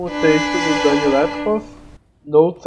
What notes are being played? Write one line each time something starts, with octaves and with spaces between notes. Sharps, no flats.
D4 B4 G#5